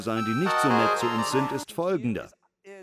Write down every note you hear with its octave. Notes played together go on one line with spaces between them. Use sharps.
G5 E6
F#4 A#4 D#5 F#5 A5
F#4 G#4 A#4 C5 D#5 G#5
A4 A#5 C6
D5 A#5
D4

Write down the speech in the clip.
sein, die nicht so nett zu uns sind, ist folgender.